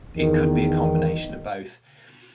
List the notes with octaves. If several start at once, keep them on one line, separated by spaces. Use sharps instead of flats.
E2 D#3